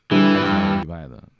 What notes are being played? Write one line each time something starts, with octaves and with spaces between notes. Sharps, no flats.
D3 E3 G3 D4
G2